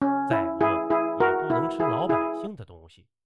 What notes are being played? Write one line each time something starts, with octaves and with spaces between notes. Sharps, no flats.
C#4
E4
E4 G#4
E4 G#4
F#4 A#4
E4
E4 G#4
E4 G#4